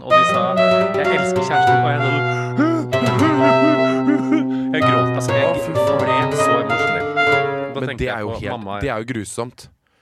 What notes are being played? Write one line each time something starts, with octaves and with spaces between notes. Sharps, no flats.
F3 D#5
G3
F#3
F#3 E5
F#3
G3
G3
F#3 F5
C3
F#5
B2
F5
C3 E5
B2
C3
E5
B2 D#5
A#2 C#5
C3 D5
C#3
C3
D#5
C#3
D3
C#3 D#5
D#3 F5
D3
D#3
D3
F5
D3
C#3